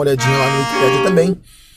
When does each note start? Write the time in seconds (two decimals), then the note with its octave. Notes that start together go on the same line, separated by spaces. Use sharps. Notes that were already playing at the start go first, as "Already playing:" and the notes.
0.19 A#3 D#4
0.72 C#4 D4 G4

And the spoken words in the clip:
olhadinha lá no Wikipédia também.